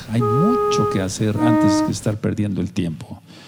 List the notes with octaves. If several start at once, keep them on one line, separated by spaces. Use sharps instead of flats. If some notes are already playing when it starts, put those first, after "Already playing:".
G#4
D#4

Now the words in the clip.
Hay mucho que hacer antes que estar perdiendo el tiempo.